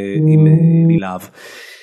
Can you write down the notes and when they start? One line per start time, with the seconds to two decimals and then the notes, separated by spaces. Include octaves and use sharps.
0.14 D#3
0.52 E3